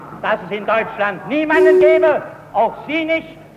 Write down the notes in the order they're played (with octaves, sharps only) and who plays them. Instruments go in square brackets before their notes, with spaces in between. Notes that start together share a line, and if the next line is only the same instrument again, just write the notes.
[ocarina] F#4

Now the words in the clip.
dass es in Deutschland niemanden gäbe, auch Sie nicht,